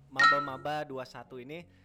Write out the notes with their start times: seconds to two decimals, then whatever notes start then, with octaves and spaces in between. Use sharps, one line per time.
0.19 E6 F6 A#6